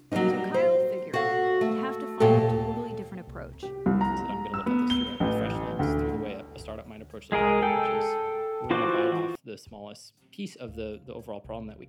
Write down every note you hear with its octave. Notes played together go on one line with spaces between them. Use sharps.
F#3 G3 A#3 C#4 D#4
G3
C5
F#4 A4 F5 F#5
A3
F2 A#2 A3 G4 A4
G4
C2
A#5
E6
B3
G7
A1
D2
G#3 G#4 A#4 D#5
A4 G5
E3 F4 F#4 C5 D6